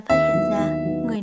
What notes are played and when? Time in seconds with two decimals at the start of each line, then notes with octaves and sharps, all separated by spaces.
0.10 D#2 E5
0.34 D#3 F#3 B3 E4
0.58 D#2
0.83 D#3 F#3 B3 E4